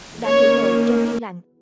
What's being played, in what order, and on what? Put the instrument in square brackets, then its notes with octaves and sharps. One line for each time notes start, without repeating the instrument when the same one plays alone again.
[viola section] D#3 A#3 C#4 C#5